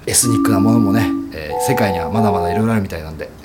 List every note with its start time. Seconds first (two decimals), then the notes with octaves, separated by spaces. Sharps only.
0.22 C#4 E4 D6
1.48 B4 F#5 G#5 A5
2.13 G#4 F5 G5 A5